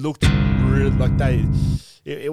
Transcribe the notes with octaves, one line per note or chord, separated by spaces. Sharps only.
G1 C2 F2 D3